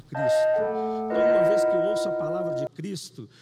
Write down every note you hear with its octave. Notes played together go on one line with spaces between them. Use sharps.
D#5 F5 A5 G6
A3 A4 F#5
E4 F4 A#4 B4 D#5 F#5